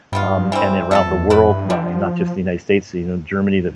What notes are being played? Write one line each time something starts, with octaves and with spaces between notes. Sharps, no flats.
G2 G3 B3 F4
E3 G3 C4
F2 B2 A3 D4 A4
E2
F2 A3 E4 B4
G2
D3 F3 G3 D4
E3
F3